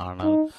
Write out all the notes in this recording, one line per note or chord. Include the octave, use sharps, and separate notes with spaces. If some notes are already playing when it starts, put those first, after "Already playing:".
D#4